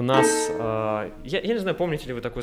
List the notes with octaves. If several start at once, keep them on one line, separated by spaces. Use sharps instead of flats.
D#4 A4